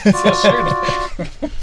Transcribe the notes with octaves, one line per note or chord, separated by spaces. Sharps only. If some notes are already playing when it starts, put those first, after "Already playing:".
F4 F#4 D5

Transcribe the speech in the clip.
Das ist ja schön.